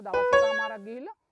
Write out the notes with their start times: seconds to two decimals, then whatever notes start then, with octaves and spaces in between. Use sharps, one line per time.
0.14 B4
0.33 C#5